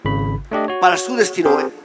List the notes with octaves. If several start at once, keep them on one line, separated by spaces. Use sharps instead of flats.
G#1 C#3 B5
A3 D4 G4 D#5
F#4 C#5
C4 G4 G#4 A#4 C5